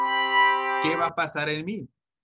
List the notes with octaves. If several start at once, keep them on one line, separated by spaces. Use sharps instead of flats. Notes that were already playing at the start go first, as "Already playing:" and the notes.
Already playing: C4 G4 B5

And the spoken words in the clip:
¿Qué va a pasar en mí?